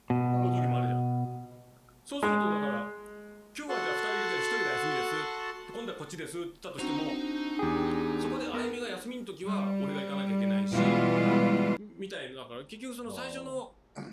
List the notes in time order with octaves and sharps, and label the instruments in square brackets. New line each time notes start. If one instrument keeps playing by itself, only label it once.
[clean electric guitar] B2
[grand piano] G#3
[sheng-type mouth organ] F#4 A4 F#5 A5 C6 C#6
[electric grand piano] C4 F#4 C5 [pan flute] D4 [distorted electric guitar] D#4 A#5
[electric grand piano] E2 G5 [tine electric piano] G4 G#4
[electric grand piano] B3 A#4
[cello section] G3
B2 E3 G3 G#3 B3 F4